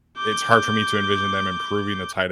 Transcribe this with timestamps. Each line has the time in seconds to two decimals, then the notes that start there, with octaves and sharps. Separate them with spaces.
0.17 D6 G6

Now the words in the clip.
It's hard for me to envision them improving the tight